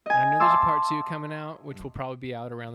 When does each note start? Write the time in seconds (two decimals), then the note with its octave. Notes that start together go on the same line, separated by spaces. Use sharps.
0.06 D#5 G#5
0.40 F5 A5 C6 D6 E6